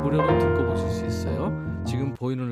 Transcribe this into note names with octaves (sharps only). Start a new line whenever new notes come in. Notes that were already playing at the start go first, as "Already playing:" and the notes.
Already playing: D#2
D#3
C5
F1 F4 A#4
F1
F1
F1
F1
D#2
D#3
F1
A#2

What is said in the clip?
무료로 듣고 보실 수 있어요. 지금 보이는